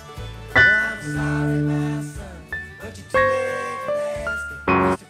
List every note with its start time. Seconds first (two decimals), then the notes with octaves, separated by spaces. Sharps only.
0.56 F#6 A6 B6
1.02 D3
2.52 A6
3.14 C5 C#6 G#6 A#6
3.88 D5
4.27 F6
4.67 C#2 F#2 F#3 C#6 D#7